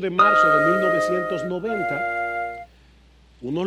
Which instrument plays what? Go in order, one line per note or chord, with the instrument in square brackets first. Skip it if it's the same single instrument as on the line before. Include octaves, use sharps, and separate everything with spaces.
[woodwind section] G#2 D#5 [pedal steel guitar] D#6 F6
[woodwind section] A#2 F5